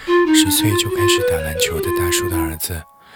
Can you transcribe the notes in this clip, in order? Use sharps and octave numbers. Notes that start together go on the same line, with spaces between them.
F4
D#4
D4
D#4
F4
F4
F#4
F4
B4
C#5
B4
G#4
G4
F4
E4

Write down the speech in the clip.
十岁就开始打篮球的大叔的儿子，